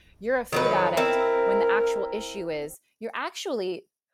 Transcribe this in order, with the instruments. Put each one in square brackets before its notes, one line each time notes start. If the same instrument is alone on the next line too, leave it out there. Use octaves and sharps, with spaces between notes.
[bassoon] F2 [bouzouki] D#3 F#3 B4
[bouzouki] C4 E4 [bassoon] A#4